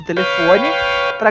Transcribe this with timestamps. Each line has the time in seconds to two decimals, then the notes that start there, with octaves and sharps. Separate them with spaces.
0.17 B4 C#5 F5 G5